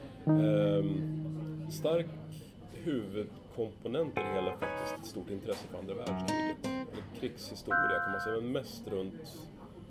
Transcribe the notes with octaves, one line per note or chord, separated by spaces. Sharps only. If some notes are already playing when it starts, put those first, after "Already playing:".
D#3 D#4
A4 C5 F#5 G#5
D#4 B4 C#5 G#5
F#2
D#4
C4
F5 C6 E6 F#6 G6